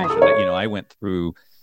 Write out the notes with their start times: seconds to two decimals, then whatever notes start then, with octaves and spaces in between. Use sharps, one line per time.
0.04 D#6
0.10 A4
0.16 A#4
0.22 C#5